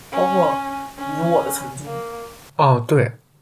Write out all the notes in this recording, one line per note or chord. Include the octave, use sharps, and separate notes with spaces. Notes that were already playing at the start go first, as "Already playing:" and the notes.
C#4
C#4
A#3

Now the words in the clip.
包括你我的曾经。哦，对。